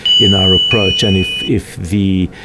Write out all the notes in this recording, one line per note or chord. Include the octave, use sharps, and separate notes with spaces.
F#7
D#7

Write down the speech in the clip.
in our approach. And if, if the